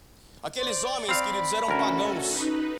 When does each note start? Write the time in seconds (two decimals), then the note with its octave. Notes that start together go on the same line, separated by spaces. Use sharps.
0.57 C5 D5
1.09 C4 F5 B5
1.68 D2 C#4 F#4 A4 A#4
2.27 D#4 B4